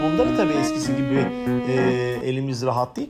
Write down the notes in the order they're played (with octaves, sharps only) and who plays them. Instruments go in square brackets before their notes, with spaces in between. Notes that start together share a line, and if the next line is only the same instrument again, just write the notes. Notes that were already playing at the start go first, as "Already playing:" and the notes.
Already playing: [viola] D#4
[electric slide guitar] B2
A#3 F4
[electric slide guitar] B2 [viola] C#4
[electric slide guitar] F#3 A#3 C#4 [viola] B3
[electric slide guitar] B2
F#3 A#3 C#4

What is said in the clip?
Bunda da tabii eskisi gibi e, elimiz rahat değil.